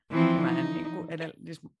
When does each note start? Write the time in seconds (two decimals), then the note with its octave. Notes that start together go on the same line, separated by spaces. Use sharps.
0.11 E3 F3 C4
0.43 D#4